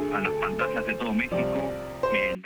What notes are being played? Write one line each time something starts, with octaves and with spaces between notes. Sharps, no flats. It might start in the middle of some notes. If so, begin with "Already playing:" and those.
Already playing: D2 D3 A3 G#4
A4
C5
C2 C3 F3 D5
C5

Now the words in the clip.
a las pantallas de todo México. El